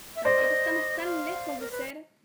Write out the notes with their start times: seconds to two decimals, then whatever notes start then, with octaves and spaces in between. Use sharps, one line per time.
0.15 E5
0.25 C5 D5 D#5
1.03 F5
1.59 A#4
1.71 B4